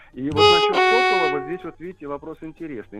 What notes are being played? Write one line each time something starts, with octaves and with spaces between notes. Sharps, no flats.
G#4
F#4